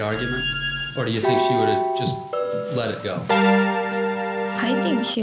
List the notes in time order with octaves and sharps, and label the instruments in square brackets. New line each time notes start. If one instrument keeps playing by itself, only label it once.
[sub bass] F#1 [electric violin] F6 G#6
[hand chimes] F#4 G4 E5 G5 B5
B4 D5 E6
[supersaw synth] G3 A#4 F5 A5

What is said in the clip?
argument, or do you think she would have just let it go? I think she